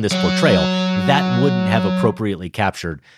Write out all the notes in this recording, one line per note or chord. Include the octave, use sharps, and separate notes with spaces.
F#3 C#5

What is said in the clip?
this portrayal, that wouldn't have appropriately captured